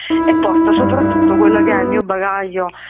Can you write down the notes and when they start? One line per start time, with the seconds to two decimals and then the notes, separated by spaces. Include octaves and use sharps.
0.10 E4
0.32 E4
0.55 E4
0.77 G2
1.00 E4
1.22 E4
1.44 E4
1.67 B3